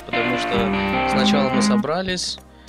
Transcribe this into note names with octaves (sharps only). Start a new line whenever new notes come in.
D4 F4
D4
G3
D4
C4 G4
G#3
C4
G#3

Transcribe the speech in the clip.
Потому что сначала мы собрались,